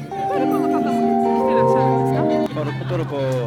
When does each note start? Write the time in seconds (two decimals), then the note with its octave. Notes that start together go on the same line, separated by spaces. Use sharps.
0.11 G4 G5
0.34 C4 D#4 G4 F5
0.57 F5
0.80 A#3 G4 F5
1.03 G4 G5
1.25 A#3 G4 A#4 A#5
1.40 C5 C6
1.54 A#4 A#5
1.70 G4 G5
1.74 C4
1.92 F5
2.15 A#3 D#4 G4 D#5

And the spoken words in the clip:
トルコの方も来てらっしゃるんですか？トルコトルコ